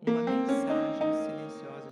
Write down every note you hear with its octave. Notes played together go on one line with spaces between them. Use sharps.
A#3
C4
C#4
D#4
D#4